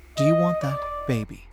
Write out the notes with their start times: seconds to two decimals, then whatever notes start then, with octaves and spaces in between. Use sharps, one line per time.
0.17 D#5
0.61 D5